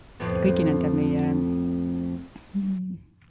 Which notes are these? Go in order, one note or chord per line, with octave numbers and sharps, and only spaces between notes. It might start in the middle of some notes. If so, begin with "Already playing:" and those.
F2 A2 B3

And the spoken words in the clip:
kõigi nende meie mm,